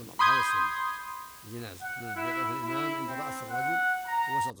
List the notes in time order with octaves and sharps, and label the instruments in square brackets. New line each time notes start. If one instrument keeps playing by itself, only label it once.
[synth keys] B5 C6 D#6 G6 G#6 C7
[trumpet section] F#5
E4
E4
C4
F#5
A#5